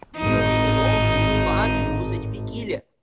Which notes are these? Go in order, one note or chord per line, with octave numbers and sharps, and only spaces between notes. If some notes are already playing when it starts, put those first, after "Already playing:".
G#1 A2 D#4